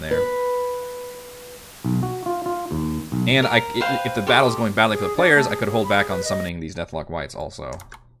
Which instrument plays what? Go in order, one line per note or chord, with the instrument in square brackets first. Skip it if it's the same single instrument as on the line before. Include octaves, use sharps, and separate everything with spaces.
[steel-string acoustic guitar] B4
[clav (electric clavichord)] B1
F#4
F4
F4
D#2
B1
[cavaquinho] A#4
B4 C5 F5 G5
G4 A4 C6 D#6
[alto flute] G#4
D4
A3
G#4
G#4
B5
G#4
B4
D#5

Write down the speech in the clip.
there. And I, if the battle's going badly for the players, I could hold back on summoning these Deathlock Wights also.